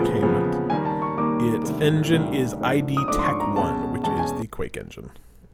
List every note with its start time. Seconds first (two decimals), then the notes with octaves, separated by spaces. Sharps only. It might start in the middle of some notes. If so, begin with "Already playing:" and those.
Already playing: E2 C#3 F3 G#3 B3
0.22 E2 C#3 F3 G#3 B3
0.70 D#2 D#3 G3 A#3 G#5
0.85 A5
1.02 C#6
1.17 D#2 D#3 G3 A#3 D6
1.65 D2 C3 D#3 G3
2.13 D2 C3 D#3 G3
2.61 G#2 F3 A3 D4
2.97 D#6
3.08 G#2 F3 A3 D4 D6
3.19 C6
3.24 C#6
3.40 A#5
3.56 E2 B2 G#3 C#4 A5
4.03 E2 B2 G#3 C#4 A5
4.19 G#5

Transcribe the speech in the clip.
Entertainment. Its Buffoonery. engine is ID Tech 1, which is the Quake engine.